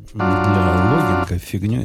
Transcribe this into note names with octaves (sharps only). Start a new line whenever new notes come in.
F#3 D4 F4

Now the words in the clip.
для логинга фигней.